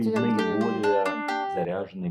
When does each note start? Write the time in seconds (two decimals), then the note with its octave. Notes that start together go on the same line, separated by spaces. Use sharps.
0.16 D4
0.39 G4
0.61 C5
0.83 D4
1.06 D4
1.28 G4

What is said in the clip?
Где- где наиболее Мгм. заряженной